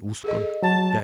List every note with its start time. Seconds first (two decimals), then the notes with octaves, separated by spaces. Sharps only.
0.24 G#4 A4 D#5
0.63 F#3 A5